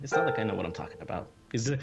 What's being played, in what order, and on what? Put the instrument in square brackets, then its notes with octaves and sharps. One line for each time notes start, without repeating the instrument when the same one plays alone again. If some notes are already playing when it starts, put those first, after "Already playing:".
[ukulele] A4 A#4 C5 G5